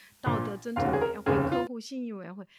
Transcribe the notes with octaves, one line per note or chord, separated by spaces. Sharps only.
A#1 A#2
F1 D#2 C#3 F5
F#4
G#4
A#4
F1 D#2 C#3 G#4
F4